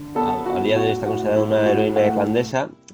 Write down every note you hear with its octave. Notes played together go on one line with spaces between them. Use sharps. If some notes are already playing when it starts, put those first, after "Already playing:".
Already playing: D3
B3 A4
F#4
A2
F#4
A2 F#4
E4
A2
F#4
A3 F#5